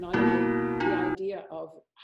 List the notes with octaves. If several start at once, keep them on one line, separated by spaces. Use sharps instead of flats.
B2 G3 A#3 E4 F#4
D#4 F4